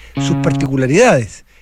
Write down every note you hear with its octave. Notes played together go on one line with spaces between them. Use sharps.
C#3